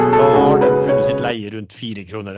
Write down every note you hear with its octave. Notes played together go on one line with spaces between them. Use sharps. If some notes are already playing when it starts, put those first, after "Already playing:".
Already playing: B2 F#3 G#4 A4
A4
C#3 G#3 F#4
B4
C#5